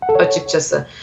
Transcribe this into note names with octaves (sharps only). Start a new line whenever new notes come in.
F#5
A4
C#5